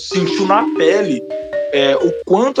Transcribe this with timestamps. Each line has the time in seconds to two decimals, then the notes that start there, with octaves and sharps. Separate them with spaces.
0.11 G4
0.20 F4
0.30 D#4
0.44 D4
0.61 D#4
0.76 G4
0.91 D5
1.30 D#5
1.53 D5
1.76 C5
2.00 A#4